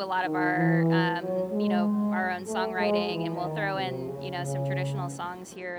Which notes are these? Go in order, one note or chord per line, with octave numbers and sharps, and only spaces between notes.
D#3
E3
F#3
G#3
A3
G#3
E3
D#3
C3
C#3
C#3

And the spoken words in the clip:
a lot of our, um, you know, our own songwriting, and we'll throw in, you know, some traditional songs here